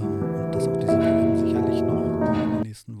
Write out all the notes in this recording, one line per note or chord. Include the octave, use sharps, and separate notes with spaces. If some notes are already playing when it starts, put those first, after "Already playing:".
Already playing: D2 G3 E4
E3
C3
F#1 E4
F#3
B2
E2
F1 D#4